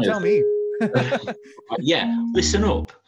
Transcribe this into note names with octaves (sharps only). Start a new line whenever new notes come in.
G6
G#4
A#3
D#2